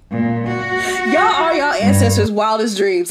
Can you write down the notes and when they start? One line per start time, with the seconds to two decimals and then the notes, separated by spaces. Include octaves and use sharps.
0.11 A#2
0.47 F#4
1.80 G2